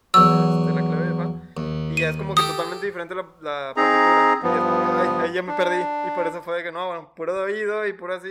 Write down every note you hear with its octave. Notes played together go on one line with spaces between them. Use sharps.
E2 F#3 E6
D#2
D#7
G4 A4 G5 D#6
C4 D#4 G#4 A#5
G2 F3 B3
D4